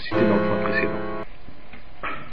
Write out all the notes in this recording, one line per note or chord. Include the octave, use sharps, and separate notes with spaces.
A2 F3 G#3